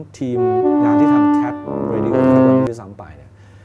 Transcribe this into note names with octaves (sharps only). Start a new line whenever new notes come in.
F#4
D4
C#2
C3